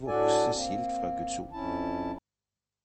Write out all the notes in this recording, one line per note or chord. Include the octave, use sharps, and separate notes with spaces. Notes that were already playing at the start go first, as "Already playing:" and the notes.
A2 D4 F#4 A4 D5 G#5
A#3 C4
F2 C#4 E4 A5